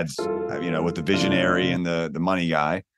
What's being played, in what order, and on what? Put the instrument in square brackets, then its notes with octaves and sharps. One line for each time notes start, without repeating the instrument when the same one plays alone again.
[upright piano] F2 E3 G3 [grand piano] F4 A4
[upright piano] F2 E3 G3
[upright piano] F2 C3 E3 A3 C4 [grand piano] D4 F4
[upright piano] C3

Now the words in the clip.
odds, uh, you know, with the visionary and the the money guy.